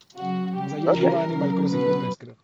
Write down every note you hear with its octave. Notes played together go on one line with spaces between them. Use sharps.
C#3 F#4
F#3
C#3 G3 G4
C#3 E3 G3 A#4
C#3 F#3
B2 F#3 B4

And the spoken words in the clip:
O sea, ya Ok. lleva Animal Crossing un mes, creo.